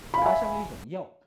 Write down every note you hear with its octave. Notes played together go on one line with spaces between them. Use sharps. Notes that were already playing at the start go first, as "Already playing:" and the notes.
E5 F5 G#5 B5